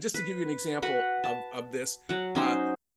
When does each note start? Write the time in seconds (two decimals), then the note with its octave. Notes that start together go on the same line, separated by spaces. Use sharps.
0.14 B4
0.82 F#4 B4 F#5 B5
1.24 A5
2.09 F#3 F#5
2.35 C#4 D#4 C5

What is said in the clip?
Just to give you an example of of this, uh,